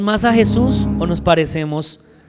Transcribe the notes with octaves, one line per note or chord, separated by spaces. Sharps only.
G#1 C#2 G#2 B2 G3 G#3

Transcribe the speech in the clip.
más a Jesús o nos parecemos